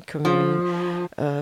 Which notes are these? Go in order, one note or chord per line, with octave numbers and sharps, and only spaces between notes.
F3